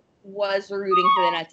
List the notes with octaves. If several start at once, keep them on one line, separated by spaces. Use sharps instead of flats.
D#6
C#6
A#5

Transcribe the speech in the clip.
was rooting for the Nets